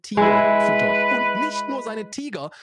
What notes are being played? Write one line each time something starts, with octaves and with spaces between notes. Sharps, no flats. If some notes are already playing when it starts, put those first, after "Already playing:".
G#3 E4 B4